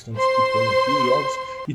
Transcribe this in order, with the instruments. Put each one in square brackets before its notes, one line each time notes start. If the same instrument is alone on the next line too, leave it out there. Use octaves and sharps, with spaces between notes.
[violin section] C5 C6